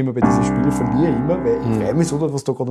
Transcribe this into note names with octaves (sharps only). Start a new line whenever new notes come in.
C2 C3 D4 G#5 C#6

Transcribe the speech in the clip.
immer bei diesen Spielen, verliere ich immer, weil ich freue mich so, was da gerade